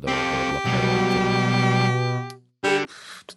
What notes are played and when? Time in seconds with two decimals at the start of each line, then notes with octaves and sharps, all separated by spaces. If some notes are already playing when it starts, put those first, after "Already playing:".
0.08 C4 G4 A4
0.66 B2 F#3 G3
2.64 D3 G3